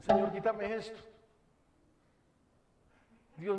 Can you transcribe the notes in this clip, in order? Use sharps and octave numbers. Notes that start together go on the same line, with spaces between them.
G#3 G4 G#4 D5 E5